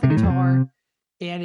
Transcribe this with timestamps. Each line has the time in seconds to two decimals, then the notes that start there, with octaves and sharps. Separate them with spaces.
0.03 C3
0.10 D#3
0.17 A2
0.23 F2
0.30 C3